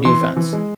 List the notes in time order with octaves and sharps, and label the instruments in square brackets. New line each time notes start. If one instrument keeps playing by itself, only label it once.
[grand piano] E3 C6
C4
E3
G#3